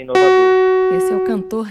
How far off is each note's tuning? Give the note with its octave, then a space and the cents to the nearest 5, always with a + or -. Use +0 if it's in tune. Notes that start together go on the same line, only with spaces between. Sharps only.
F#4 +15